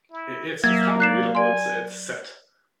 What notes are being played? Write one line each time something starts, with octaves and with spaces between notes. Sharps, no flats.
E4
F#3 A#3 E5 G#6
D5 F#6 C7 E7
D5 G#5 C6